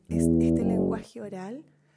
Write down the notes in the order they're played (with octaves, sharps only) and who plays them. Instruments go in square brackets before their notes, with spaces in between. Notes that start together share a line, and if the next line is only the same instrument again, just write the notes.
[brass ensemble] E2
F#1